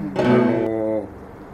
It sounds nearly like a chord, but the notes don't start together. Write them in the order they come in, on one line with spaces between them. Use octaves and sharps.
F#3 G#3 A3 B2